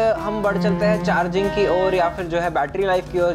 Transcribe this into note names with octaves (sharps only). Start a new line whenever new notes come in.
E4
F3
D#4